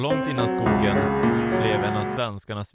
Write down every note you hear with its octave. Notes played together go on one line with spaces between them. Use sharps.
C4
F#3
C#2
C#3
A#2
F#3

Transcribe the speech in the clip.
långt innan skogen blev en av svenskarnas